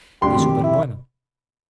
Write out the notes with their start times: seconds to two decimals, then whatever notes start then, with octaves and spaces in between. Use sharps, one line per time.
0.22 D2 G2 C3 G4 C6
0.36 F2 D#3
0.64 E4